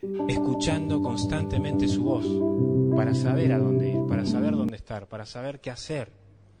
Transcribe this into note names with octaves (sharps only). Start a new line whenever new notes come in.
G3
D4
D4
D4
G2
G2
D4
G2
G2
G2
G2
G2
E4
G3
E4
C3
C3
E4
C3
C3
C3
G3
C3
E4
G2
A3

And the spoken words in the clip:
escuchando constantemente su voz para saber a dónde ir, para saber dónde estar, para saber qué hacer.